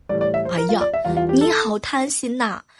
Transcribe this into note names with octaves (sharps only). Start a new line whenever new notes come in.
A2 E3 G3 D5
D5
E5
C5
A#4
F4
D5
E5
E2 E3 G3 F4
F4
G4
A4